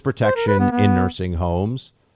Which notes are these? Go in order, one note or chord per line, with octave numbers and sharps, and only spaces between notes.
C5
A#4
B4
B3
B3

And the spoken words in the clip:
protection in nursing homes